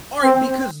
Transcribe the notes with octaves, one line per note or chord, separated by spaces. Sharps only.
C4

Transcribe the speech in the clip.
all right, because